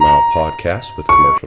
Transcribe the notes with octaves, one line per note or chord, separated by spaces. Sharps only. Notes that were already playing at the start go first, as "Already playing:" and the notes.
Already playing: A#5
C#6